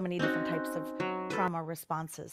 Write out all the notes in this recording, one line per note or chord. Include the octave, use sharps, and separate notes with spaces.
C4 C#4 D#4 F#4
F#3
A4 B4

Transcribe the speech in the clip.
many different types of trauma responses.